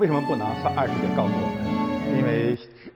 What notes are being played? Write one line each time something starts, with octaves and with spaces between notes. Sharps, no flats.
B2 G#3 D4 A5
F#2 C#3 F#3 F#5
B2 F#3 A3 D4 D5
A2 G#3 D4 C#5
E2 B2 A3 D4 C#5
D3 A3 D4